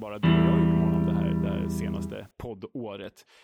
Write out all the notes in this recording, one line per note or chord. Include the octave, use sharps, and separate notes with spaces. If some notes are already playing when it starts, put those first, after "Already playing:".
E2 E3 G3